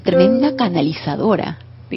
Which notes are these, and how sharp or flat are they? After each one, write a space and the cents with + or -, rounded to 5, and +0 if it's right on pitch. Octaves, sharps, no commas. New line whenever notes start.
C#4 -45 C5 +0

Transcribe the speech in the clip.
tremenda canalizadora.